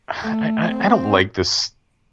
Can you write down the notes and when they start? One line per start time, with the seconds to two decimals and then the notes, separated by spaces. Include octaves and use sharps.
0.21 A3
0.69 C4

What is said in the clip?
I, I don't like this.